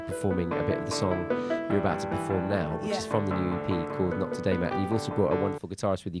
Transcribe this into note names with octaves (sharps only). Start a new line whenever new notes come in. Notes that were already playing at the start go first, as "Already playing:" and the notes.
Already playing: E4
B4
B3
D3
E4
D3
E4
B3
E4
G2
G2
E3
G2
A3
A3
A3
D3
D2
D3
D3
D3
B3
B3
B3
G4
D3
D3
D3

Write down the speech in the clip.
performing a bit of the song you're about to perform now, which Yeah. is from the new EP called Not Today, Mate. And you've also brought a wonderful guitarist with you.